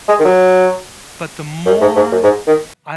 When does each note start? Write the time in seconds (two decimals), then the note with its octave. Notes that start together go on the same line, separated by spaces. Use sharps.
0.08 G#3
0.19 D#3
0.25 F#3
1.66 F#2
1.81 G#2
1.96 G#2
2.12 F#2
2.23 G#2
2.47 D#3